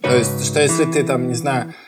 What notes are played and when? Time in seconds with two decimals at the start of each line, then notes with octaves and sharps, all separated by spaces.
0.04 G#2 C#3 F#4 B4 C#5
0.69 E3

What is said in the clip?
То есть, что если ты там, не знаю,